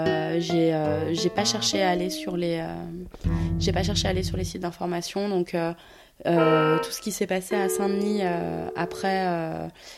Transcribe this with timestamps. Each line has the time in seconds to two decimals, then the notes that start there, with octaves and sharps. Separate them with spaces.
0.06 F#4
0.49 F5
0.85 G2
1.17 A3
1.37 A#2
1.73 D#4
3.24 G1 F2 E3
6.37 B2 C4 A#4
7.51 F#4 A4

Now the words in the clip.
j'ai j'ai pas cherché à aller sur les j'ai pas cherché à aller sur les sites d'information. Donc tout ce qui s'est passé à Saint-Denis après